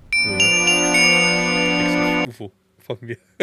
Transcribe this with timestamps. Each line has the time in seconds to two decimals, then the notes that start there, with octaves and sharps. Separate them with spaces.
0.12 F3 B3 D4 D7
0.40 F7
0.67 F7
0.94 C#7